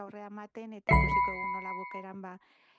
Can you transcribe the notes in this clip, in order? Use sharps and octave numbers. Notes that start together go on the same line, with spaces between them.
B1 D3 E5 B5 C7 C#7